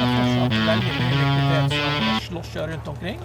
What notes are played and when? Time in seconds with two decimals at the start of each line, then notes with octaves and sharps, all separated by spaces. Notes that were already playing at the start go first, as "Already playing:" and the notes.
Already playing: B2
0.51 A2
0.81 B2
0.91 C#3
1.00 B2
1.11 C#3
1.71 D3
2.00 A2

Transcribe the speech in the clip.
Det er fortsatt veldig mye likviditet som slåsjer rundt omkring.